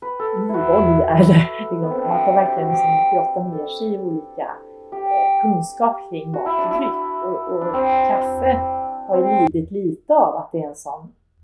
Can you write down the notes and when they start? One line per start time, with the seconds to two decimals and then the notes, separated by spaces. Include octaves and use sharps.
0.02 B4
0.19 A4
0.49 E4
0.54 F#4
0.72 E4
1.83 B3
1.90 C4
1.98 D4
2.04 E4
2.13 F#4
2.47 G4
2.56 F#4
2.66 G4
3.52 A4
4.92 G4
6.33 F#4
6.46 E4
6.58 D4
6.71 E4
7.61 D4
7.74 C4
9.13 C4